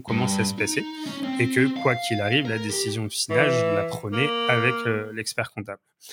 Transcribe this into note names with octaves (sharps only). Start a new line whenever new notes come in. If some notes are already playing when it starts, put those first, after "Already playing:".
G2
D#4
C#4
C4
F5
A#4
G4
E3
A#3